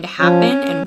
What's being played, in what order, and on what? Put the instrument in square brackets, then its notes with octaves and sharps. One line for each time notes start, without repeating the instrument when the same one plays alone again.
[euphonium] F3 [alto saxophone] C#4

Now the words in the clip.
to happen and